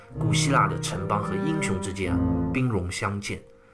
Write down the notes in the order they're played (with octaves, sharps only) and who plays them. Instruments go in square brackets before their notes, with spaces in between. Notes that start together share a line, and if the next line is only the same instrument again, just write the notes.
[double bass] B1 D#3
E3 G3
G3
A1 F2